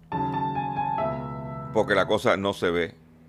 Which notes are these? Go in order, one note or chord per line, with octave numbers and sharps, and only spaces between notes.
D#2 C#3 F#3 C#4 A5
A5
G#5
G#5
C#2 B2 G#3 E5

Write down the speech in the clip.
Porque la cosa no se ve